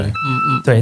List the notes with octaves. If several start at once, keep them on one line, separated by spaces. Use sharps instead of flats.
E6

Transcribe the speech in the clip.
嗯嗯，嗯对。